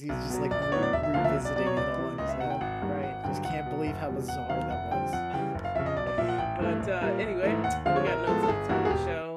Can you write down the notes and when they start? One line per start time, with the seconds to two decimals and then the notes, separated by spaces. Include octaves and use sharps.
0.09 B1
0.30 B2 F#3
0.51 A#1 D5
0.62 D5
0.72 A2 F#3 B3 C#5
0.83 D5
0.93 E1 E5
1.03 E5
1.14 D2 D3 F3 A#3 F5
1.24 E5
1.35 B1
1.45 D5
1.56 B2 F#3 D5
1.66 C#5
1.77 C#2 D5
1.98 C3 E3
2.18 C#2 D#5
2.29 E5
2.40 C3 D#3 F#5
2.50 G5
2.61 G#1 F#5
2.82 G2 D#3 G3 A#3
3.03 G#1 F#5
3.24 G2 D3 F#3 G5
3.44 C#2 F#5
3.66 B2 F#3
3.86 F#1
4.08 E2 B2 G3
4.28 E1 F#5
4.49 D#2 D#3 F#3 F5
4.70 F1 F#5
4.91 F2 D3 G3 C4 G5
5.13 F2 F#5
5.33 C#3 E3 G3 G5
5.55 F#1
5.65 F5
5.75 F2 C#3 E5
5.86 D#5
5.97 B1 D5
6.07 D5
6.18 A#2 F3 E5
6.29 F#5
6.38 A1 G5
6.59 G2 E3 A3
6.80 A#1
7.01 A#2 G3 A#3
7.23 A#1
7.43 G#2 E3 A3
7.64 D#2 F#5
7.85 D3 F3 G#3 C4 F5
7.96 C#5
8.06 A#1 A#4
8.27 A2 F3 G#3 B3 A4
8.43 A4
8.48 G1 G#4
8.69 G2 E3 G3 A#3 F#4
8.85 G#4
8.90 E1 G4